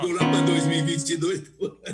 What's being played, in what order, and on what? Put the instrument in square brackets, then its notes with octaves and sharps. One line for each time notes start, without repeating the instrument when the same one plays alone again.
[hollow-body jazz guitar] D#3 B3 F4 [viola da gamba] C#4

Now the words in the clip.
jogou lá para 2022?